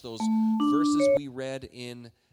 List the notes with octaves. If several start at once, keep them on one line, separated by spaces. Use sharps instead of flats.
A3
D4
C#5